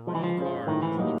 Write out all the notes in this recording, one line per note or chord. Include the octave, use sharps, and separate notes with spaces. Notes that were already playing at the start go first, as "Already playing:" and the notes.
F3 G#3
E3
F3
C#4 F4 G#4 C5
A2 D#3
E3
F#3 A#3 D#4 G4